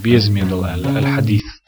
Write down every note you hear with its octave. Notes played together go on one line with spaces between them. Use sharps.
F#2
G#2
F#2
E2
C#3
C#3
A2